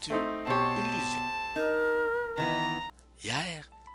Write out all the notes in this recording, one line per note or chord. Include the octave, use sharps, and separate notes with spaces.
A3 C4 D#4
B2 C4 G4 C#5 A5
D#4 A#4
D#3 E3 B3 A#5